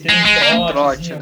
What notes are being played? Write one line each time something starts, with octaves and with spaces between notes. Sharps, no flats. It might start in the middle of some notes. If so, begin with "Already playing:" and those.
G#3
G#3
A#3